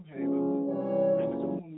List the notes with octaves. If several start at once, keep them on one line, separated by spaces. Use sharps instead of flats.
E3 F3 G#3 C#4
C3 E3 G3 C#5
F#2 A#2 C#3 E3